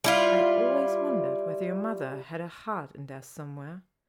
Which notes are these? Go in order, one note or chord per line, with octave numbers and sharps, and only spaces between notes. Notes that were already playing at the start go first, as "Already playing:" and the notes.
G3 E4 F4